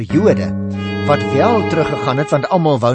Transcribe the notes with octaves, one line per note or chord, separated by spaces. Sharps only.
G2 G#4 C#5
G#2 E3 A3 G#4